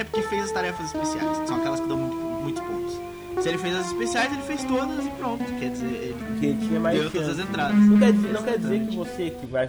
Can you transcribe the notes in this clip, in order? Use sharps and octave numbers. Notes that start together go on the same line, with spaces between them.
A4
D#4
D#4
E4
F4
F#4
F4
C#4
C4
C#4
B3
A#3
A3
A3
G3
G#3
G#3
A3
B3